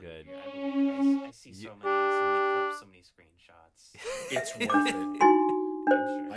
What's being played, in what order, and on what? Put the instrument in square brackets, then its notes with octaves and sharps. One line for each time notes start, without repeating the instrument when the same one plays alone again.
[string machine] C#4
[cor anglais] D4 [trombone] G4
[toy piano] E5
D4 D6
D#4 E4 F#4 G#5 C6
D4 C5